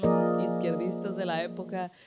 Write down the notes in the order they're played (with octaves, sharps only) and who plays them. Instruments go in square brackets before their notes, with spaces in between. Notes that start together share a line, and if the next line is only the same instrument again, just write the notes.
[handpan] F3 A#3 G#4 A#4 D5 D#5